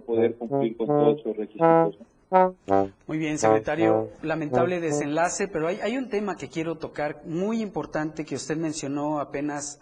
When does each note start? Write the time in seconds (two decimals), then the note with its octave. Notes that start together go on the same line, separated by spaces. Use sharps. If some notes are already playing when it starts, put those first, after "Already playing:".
0.15 A2
0.51 C#3
0.87 D3
1.60 E3
2.33 F#3
2.69 G2
3.43 A2
3.80 A2
4.52 B2
4.89 D3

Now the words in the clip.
poder cumplir con todos sus requisitos. Muy bien, secretario. Lamentable desenlace, pero hay, un tema que quiero tocar muy importante que usted mencionó apenas